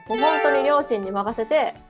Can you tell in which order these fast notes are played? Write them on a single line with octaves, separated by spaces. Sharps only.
A5 A4 G4 F5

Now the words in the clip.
もう本当に両親に任せて、